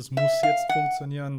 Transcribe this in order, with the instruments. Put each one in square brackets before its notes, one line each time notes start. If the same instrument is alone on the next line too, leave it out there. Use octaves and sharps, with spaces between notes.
[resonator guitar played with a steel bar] E5
F5
F#5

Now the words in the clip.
Das muss jetzt funktionieren.